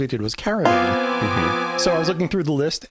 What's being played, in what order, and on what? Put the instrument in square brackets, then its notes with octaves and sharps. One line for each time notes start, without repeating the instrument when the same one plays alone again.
[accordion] F3 C4 G#5 [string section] B3 D6 [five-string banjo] F4